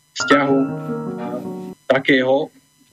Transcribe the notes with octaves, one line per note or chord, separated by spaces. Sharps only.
F6
C#4 E6
D#3
D#3
A#3
F#3
D4
F#3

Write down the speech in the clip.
vzťahu a, takého